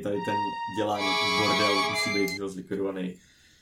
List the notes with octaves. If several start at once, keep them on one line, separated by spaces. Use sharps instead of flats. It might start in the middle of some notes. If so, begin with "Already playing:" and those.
A#5
G#4 E5 B5 C#6 D6
C7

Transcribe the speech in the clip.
tady ten dělá bordel, musí být že jo, zlikvidovaný.